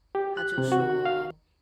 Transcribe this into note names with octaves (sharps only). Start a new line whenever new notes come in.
G4
F#6
C3
F#4
F5